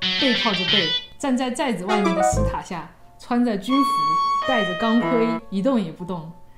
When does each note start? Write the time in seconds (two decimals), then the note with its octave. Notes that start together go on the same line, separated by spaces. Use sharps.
0.03 F#3
0.19 A3
0.36 G3
0.55 G4
0.68 D3
0.80 B4
1.88 F#4 G#4 F5
2.04 E4 D6
2.17 D#5 F#5
2.33 G#1 C5
3.70 C#6
4.45 D#5
5.00 E3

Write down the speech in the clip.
背靠着背站在寨子外面的石塔下，穿着军服，戴着钢盔，一动也不动。